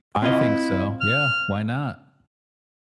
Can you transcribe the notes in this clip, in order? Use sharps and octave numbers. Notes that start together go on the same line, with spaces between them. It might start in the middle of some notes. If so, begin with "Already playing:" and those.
C4 E4 F4 D#5
F6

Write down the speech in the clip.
I think so. Yeah, why not?